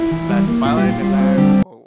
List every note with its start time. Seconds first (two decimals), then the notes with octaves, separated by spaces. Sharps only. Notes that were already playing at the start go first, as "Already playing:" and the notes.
Already playing: E4
0.11 E3
0.29 G3
0.47 A#3
0.65 A#2 F4
0.77 G3 G4
0.84 A#2
0.89 F4
1.01 G3 F4
1.20 C4
1.37 D3 G3 G4